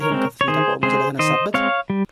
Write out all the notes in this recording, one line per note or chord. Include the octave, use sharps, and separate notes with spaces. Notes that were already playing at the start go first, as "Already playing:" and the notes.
Already playing: A#4 C#5
G#3 C4
C#5
D#3 G#4 C5
G#3 C4 G#4 C5
D#3 C5 D#5
G#3 C4 C#5 F5
G3